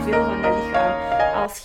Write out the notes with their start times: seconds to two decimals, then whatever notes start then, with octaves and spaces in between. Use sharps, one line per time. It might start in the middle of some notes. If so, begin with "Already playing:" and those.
Already playing: D#2 D#3 A#3 C#4
0.12 A#4 D#5
0.43 A#4 D#5
0.74 C#5 F5
1.12 F5
1.19 D#5 G#5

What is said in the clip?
veel van dat lichaam. Als